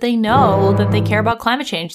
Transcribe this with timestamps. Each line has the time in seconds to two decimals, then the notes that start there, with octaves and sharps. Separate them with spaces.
0.29 G#2 E3 G3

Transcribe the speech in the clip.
they know that they care about climate change.